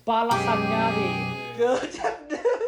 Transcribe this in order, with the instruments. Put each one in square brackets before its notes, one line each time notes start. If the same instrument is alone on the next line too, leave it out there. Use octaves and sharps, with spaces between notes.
[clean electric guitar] B1 F#2 B3 [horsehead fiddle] G#3 C#4 [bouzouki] G4 [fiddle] G#4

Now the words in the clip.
Balasannya gitu.